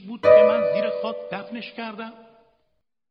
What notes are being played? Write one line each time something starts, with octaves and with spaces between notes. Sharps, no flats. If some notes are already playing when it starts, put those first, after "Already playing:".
B4 D5 D#5